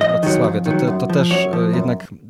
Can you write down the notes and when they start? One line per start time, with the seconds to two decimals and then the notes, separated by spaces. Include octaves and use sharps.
0.01 F2 D#5
0.23 D#3 F#3
0.44 F2
0.66 D#3 F#3
0.87 F#2
1.09 F3
1.30 F#2 C#5
1.53 F3
1.73 F#2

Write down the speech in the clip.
w Bratysławie. To, to, to też y, jednak